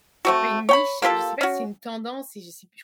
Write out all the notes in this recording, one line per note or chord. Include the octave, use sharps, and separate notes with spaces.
A3 C4 F#4
C#5 G5 B5
A#3 F4 G4 A4
C#4 F#4